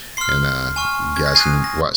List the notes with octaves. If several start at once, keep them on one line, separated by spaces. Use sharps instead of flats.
C6 F6 C7
G#5 C#6 F6
G#6
A#6
G#5 D#6 F#6 C7
A#6